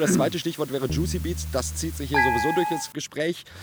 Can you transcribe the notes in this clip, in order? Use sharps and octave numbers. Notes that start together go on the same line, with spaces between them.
D#2
G#5 A5 G#6 B6